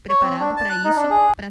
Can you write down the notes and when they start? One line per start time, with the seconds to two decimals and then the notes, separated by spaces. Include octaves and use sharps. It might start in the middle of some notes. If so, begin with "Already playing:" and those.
0.09 C#5
0.23 C4
0.40 D4
0.57 A5
0.70 F#6
0.84 D#4
0.96 D4
1.10 G#4